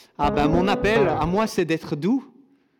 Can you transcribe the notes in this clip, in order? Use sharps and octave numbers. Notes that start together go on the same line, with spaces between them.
F#2 G#3
A3
B2
C#4
C#3 B3
B3
B2
C#3
B2
A2
C#3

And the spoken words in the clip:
ah ben mon appel à moi c'est d'être doux.